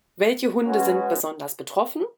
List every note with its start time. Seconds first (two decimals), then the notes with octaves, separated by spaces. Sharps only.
0.65 G#3 C#4 F#4 B4